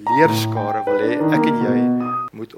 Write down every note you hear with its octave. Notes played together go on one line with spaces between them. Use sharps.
A#5
A2
G5
B4
D4
D#3
A#3
B2
D#6